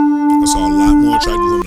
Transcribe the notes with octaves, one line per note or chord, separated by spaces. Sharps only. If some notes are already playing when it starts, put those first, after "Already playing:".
Already playing: D4
D4
F4